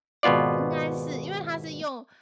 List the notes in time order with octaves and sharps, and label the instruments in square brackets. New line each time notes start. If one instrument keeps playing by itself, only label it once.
[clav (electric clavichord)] G#1 B2 B3 F4 D5